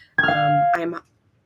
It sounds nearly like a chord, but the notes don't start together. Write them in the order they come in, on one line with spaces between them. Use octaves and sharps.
G#6 F6 F5